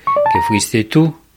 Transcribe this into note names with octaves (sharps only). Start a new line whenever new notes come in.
C#6
D5
A5
A#5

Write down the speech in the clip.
que fuiste tú